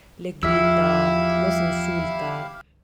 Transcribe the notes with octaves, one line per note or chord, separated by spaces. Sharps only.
E2 F3 E4 G4 E5 F5 E6